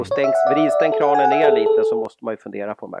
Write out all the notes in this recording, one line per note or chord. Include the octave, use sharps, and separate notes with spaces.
C#5
E5
F#5
D5
E5
D5
E5
A4
F#5
G#5
F#5
E5
A4
G#4
A4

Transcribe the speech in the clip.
Och stängs, vrids den kranen ner lite så måste man ju fundera på de här